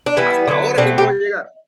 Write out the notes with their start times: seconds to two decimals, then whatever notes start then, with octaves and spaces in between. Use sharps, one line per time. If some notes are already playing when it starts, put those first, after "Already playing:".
0.06 D4
0.17 E3 G3 B3 E4
0.47 D3 F#3 B3
0.77 B2 A3 C4 D4
0.98 G4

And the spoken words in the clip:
hasta ahora que puedo llegar,